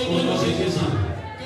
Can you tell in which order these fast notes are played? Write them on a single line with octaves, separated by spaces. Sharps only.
F#4 C3 B3 E4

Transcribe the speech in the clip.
au nom de Jésus. Que